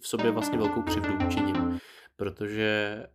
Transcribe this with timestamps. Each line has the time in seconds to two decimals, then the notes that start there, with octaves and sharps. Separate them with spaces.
0.19 G3 D#4
0.41 D4
0.52 F2
0.64 D4
0.87 F2 D#4
1.04 D4
1.20 F2 C4
1.37 D4
1.55 F2 C4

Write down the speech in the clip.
v sobě vlastně velkou křivdu vůči protože